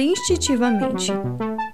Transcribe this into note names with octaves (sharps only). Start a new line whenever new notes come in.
B5
E2
B4
G5
C4
F#3
G3
B2
A3
A5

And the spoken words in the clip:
instintivamente.